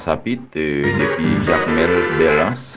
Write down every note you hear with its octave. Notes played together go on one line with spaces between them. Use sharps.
G2 F4 A#4 A#5
G4 G#4 A#4 B4 C#5
E2 G2 A#2 D3 G3
D#4 F#4 A#4 B4 C#5 D#5
F4 G4 A4 B4
B4 E5 F#5 G#5 A5 C6